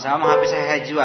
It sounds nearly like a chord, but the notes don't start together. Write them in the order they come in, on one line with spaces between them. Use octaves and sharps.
B4 A4 C5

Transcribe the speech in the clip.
Saya mau HP saya jual.